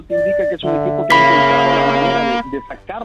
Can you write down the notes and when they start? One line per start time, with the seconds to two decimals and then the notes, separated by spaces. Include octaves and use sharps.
0.10 D5
0.63 D3 E5
1.10 C#3 A#3 B5 B6